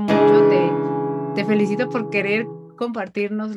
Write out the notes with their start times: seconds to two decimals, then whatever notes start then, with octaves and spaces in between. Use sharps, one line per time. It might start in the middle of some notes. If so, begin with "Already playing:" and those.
0.08 C#3 E3 G#3 D4 G#4